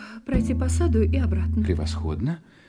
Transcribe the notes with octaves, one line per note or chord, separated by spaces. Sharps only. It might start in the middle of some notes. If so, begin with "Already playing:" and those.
E2 A3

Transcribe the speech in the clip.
пройти по саду и обратно. Превосходно.